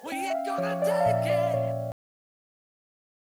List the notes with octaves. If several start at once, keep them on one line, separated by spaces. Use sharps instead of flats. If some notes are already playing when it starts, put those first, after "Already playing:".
C#4 G5
E5
F5
F3 C#5
C#5
D5
F5
A#2 E5
D5
D5
A#2 C#5